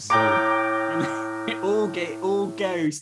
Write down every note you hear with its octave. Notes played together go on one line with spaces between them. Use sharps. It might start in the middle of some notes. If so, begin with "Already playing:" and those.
A2 G5 A#5 D6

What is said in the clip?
zone. And it all get all goes